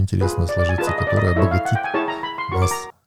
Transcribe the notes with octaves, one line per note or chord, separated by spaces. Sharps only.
F4 G#4 B4
D5
D5
G#5
F4 G#4 B4 A5
D#5
D#5
D5
D#5
D#5
E4 A4 C#5 E5
F5
F#5
G5
G#5
E4 G#4 C#5 A5
A#5
B5
C6
F#4 A#4 C#5 C#6
D6
A#5